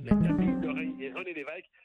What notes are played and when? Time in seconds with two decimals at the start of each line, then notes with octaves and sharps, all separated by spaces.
0.11 G#3
0.20 E3
0.29 D4
0.39 F#3
0.48 C4